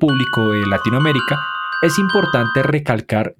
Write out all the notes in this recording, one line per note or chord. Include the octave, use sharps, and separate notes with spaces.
C#6 F#6 F#7
F#6
C#6
D#6
C6
C6 F#6 F#7
F6 G6 F7
D#6
D#6
G6
C6
B5 G6 G7
D#6
G6